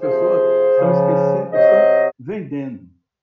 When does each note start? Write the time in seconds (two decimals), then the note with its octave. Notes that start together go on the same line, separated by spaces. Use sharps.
0.01 C3 F3 G#4 C5
0.78 C#3 F3
1.52 C3 F#3 C5 D#5